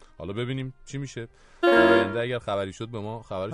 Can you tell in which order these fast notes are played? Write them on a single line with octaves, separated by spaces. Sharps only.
F4 C#4 A#3 E4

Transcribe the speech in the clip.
حالا ببینیم چی میشه. در آینده اگر خبری شد به ما خبرش.